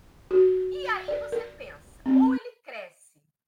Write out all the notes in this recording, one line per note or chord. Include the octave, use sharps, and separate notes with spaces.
F#4
D5
A#4
C4